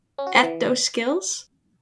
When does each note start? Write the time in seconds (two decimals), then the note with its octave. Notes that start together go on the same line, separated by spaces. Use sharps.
0.18 C#4
0.27 F#4
0.35 C4
0.43 E3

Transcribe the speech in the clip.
at those skills.